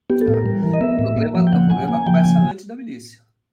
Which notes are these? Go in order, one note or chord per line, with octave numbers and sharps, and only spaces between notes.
B3 G4
A4
A2
A#4
G3
E3
D#5
B3 E5
A2
A#3
F3
G5
C#3 F#5
C#3 G#5
A#3 G#5
F3 G5
C#3 G#5